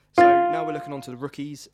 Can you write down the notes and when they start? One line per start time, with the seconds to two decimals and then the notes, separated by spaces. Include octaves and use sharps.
0.18 F4 F5 A6